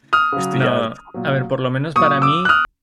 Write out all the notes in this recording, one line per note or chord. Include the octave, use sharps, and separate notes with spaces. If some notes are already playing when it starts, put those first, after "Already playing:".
D#6 F6
C#3 F#3
A#2 F#3
A#2 F#3 C#6 D#6
D6 E6
F#6
D#6 F6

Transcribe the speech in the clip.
Estoy No, ya a ver, por lo menos para mí,